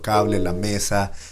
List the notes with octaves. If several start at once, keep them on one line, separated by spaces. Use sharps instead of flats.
F4 A4 D#5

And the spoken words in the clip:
cables, la mesa